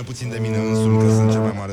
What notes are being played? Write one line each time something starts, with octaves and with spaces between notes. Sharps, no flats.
A2